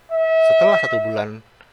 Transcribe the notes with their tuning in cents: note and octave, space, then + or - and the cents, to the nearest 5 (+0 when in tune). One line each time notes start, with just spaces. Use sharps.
E5 -30